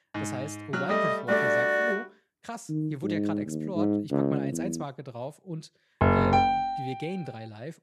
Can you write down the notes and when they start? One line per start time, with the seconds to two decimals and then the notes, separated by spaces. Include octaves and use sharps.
0.14 G#2
0.73 F#3 F6 F#6
0.89 G3 A3 D#5
1.28 G3 A3 D4 F#4 D5
2.69 D#3
3.03 G#2
3.46 D#2
3.75 G#2
4.11 C#2
4.52 E2
6.01 F#1
6.33 G5